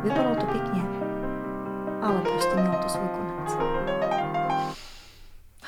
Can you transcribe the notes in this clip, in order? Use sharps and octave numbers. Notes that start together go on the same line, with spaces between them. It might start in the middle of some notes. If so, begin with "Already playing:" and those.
Already playing: C3 D#3 A#3
C#4
C3 D#4
C3 G#4
G4
A#3
G3
D#4
C4
G3
G3
D#4
F3 G4
A#4
F4
C5
C4
D#5
F3 D#5
F3
F4
D#3
G#4
C4 A#4
C5
G3
C#5
F4 D#5
G5
D#3 F5
F5
C4
G5